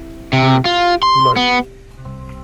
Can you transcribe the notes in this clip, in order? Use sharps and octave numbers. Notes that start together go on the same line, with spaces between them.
C3
F4
C6
B3